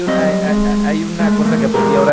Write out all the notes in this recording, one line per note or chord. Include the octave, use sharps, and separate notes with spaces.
F#3 G3 C4 D#5
G#3
G#3 A3
A#2 E3 A3 A#3
E3 G3 G#3 G4 G#4 A#4